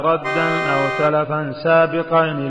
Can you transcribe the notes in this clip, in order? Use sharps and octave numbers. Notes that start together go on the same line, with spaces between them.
G4 D#5 C6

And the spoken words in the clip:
ردا أو تلفا سابقين